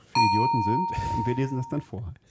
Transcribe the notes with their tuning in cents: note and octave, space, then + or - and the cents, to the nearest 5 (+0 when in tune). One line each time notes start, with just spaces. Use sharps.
A#5 -10